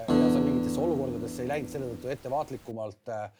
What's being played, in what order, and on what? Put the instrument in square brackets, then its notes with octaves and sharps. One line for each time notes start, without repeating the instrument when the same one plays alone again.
[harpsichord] E2 D3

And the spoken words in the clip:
ja sa mingitesse olukordadesse ei läinud selle tõttu ettevaatlikumalt,